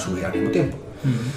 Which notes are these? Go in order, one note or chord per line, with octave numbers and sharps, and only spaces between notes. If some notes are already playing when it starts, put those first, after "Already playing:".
F#3
C#4 E4 A4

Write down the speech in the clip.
subir al mismo tiempo.